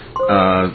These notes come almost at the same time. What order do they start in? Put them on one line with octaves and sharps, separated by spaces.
C6 C5 D#6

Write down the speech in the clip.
uh,